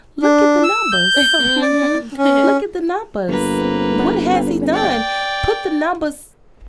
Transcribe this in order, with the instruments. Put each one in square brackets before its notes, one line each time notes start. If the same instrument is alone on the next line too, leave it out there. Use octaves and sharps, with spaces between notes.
[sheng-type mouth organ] D4
E6
G6
D5
C#4
[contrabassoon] G1 [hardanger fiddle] A#3 B4
[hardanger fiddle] D5 G5